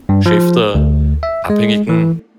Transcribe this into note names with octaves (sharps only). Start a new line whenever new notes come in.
G2
F3
D2
E5
G#3
E3